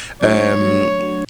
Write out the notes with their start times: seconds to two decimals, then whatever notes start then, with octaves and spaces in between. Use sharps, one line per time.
0.21 F#3 A3 D4 F#4 C#5
0.61 F#3 A3 D4 F#4
0.99 F#3 A3 D4 F#4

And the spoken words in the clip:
euh,